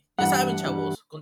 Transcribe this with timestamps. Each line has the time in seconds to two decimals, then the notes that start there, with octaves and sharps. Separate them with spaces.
0.18 G2 E3 G3 F#5
0.64 G2 E3 G3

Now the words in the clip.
Ya saben, chavos.